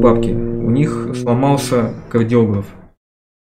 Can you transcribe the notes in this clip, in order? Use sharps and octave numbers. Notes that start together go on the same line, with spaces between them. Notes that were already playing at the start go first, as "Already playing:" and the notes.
Already playing: A#2
A#2
B2